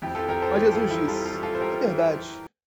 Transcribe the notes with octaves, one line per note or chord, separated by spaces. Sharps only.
F2 E4 G4
F4 A4
F2 G4 A#4
A4 C5
E3
F4 A4
G3
E4 G4
G3 F4 A4
F4 A4
E3
F4 A4
C5
G3 G4 A#4
E3
E3